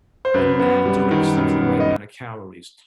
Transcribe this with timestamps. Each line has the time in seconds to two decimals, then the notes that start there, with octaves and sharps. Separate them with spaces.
0.25 C5
0.34 F#2 B4
0.59 B3
0.85 G3
1.11 D#3
1.37 F#2
1.62 B3
1.80 D#5